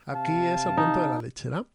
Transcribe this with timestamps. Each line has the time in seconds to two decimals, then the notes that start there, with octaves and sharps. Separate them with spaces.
0.14 C3 F5 A5
0.77 D#4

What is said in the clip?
Aquí es Mm. el cuento de la lechera.